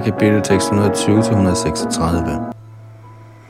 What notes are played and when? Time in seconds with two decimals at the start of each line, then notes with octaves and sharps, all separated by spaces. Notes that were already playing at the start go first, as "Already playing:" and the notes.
Already playing: C#3 G#3 C#4 F#4
0.16 C#3 G#3 C#4 F#4
0.49 D#3 A#3 C#4 E4 G#4
0.82 D#3 A#3 C#4 E4 G#4
1.15 A#2 A#3 C#4 E4
1.47 A#2 A#3 C#4 E4
1.79 A#2 G#3 B3 E4
2.12 A#2 G#3 B3 E4